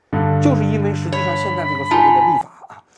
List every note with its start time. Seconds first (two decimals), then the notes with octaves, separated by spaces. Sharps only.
0.13 G2 D3
1.12 C#5 B5
1.91 D#4 F4 G#5 A5